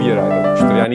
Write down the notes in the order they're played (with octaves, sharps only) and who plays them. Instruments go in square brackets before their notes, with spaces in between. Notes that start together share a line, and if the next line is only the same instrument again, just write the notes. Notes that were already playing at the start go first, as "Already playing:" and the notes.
Already playing: [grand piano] D3 G3 B3
D5
E5
D5
B2 G3 B3 E5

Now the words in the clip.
bir yer ayrılmıştır. Yani